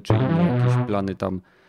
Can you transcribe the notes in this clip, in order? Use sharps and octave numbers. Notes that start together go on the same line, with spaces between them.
A2
C3
E3
F3
B2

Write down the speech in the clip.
czy inne jakieś plany tam